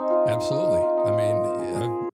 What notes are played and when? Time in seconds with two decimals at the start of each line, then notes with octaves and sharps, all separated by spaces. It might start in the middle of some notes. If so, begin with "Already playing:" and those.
Already playing: C4 D#4 G#4
0.10 F4
0.31 D#4
0.51 D#4
0.67 D#4
0.82 F4
0.97 D#4
1.13 F4
1.28 A#4
1.44 C5
1.59 G#4
1.71 G#4 A#4